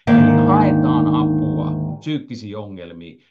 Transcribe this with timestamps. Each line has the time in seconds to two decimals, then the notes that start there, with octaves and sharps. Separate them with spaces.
0.07 D2 G#2 D#3 A#3